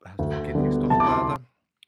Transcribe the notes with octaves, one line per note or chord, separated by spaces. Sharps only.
D2
D3 G3 B3
C2 A5
D6
C6